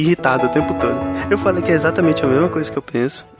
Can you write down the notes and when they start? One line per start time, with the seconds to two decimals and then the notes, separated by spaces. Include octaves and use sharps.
0.19 E3
0.27 A5
0.39 B3 E5 G#5
0.59 F#2 E5 G#5
0.79 F#2 C#5 E5
1.01 F#2
1.21 F#2
1.41 A2
1.62 A3
1.83 A2
2.03 E3 C#5 E5
2.24 A2
2.45 A2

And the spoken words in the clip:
irritada o tempo todo. Eu falei que é exatamente a mesma coisa que eu penso.